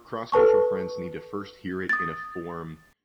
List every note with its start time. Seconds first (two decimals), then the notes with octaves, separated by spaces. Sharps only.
0.32 A4 B4 A5 C#6
1.89 D#6 A6